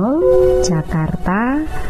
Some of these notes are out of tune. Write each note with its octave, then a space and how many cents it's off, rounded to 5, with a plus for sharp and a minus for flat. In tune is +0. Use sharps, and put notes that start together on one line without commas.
F#4 +0 C5 -35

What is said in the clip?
Jakarta